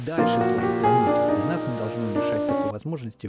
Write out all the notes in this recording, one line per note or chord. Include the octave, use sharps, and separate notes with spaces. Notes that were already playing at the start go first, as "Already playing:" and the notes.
A#2 F3 A#3 F4
F#4
F#4
G4
G#4
D4
D#4
D4
C#4